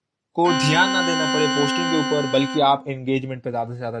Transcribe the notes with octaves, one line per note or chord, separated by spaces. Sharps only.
C4 F#6